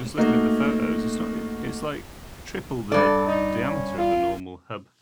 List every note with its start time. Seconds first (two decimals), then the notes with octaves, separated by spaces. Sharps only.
0.18 A3 A#3 D#4 F#4
2.92 G2 A4 D5
3.27 D#4
3.65 C#4
3.98 F4